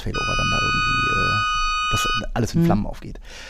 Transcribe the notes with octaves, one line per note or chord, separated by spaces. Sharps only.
D#6 F#6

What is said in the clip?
Failover dann da irgendwie äh, dass alles in Hm. Flammen aufgeht.